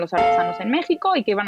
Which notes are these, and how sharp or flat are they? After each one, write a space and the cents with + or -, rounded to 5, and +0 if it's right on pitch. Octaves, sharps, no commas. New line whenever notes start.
A4 +0 F5 -5